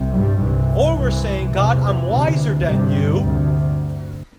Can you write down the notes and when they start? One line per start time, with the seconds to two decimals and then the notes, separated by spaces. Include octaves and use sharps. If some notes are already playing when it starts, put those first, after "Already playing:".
Already playing: C2 C3
0.12 G2 G3
0.39 C2 C3 E3
0.96 C2 C3 E3
1.52 E2 C3 E3
2.08 D2 C3
2.64 D2 G2 C3 G3
3.20 D2 C3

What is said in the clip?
Or we're saying, God, I'm wiser than you.